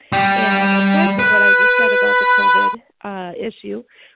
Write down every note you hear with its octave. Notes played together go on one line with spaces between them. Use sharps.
G3
B4